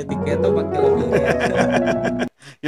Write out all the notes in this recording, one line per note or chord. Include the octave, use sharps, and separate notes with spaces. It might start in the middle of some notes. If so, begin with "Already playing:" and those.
Already playing: F#1
F#2
A#4
F#3 B4
G#4
F#2
E4
E3 F#4
G#4
A#4
D#2
B4
B3 C#5
E5
B2 D#5
B4
B1 C#5
C#5
A#2
E5
B1 E5